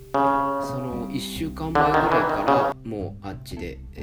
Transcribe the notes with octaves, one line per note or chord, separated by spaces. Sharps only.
C#3
D3
D#3
E3
D#3
C#3